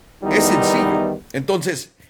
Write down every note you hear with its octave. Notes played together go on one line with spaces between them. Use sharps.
E2 D#3 G3 B3 D#4 E4